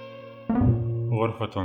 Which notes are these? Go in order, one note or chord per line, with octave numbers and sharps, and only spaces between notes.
A#3
B3
G2
A#2